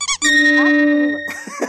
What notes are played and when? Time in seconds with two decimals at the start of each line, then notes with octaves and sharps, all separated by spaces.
0.25 D4 A#6